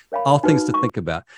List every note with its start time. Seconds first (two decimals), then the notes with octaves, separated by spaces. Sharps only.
0.12 A#4 C#5 F5 B5
0.43 D#4 F#4 B4
0.74 C#6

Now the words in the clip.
all things to think about.